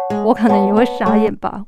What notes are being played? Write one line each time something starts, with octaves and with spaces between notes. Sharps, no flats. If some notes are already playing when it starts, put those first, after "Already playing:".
Already playing: C#5 F#5 A5 C#6
G#3
B3 C#5 F#5 A5 C#6
B3
A3 C#5 F#5 A5 C#6